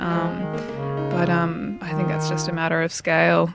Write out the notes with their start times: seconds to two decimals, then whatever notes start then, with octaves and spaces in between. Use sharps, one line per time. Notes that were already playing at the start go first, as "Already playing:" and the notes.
0.02 F#3
0.09 F3 G#3
0.39 D#3 G#3
0.54 A#3
0.68 C#3 A#3
0.82 C#4
0.97 D#4
1.12 F4
1.85 D#3
1.99 D#4
2.13 D#4
2.28 F4
2.42 F4